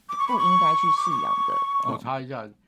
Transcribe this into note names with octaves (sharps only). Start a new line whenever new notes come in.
D6
C#6
B5
C#6
D6
C#6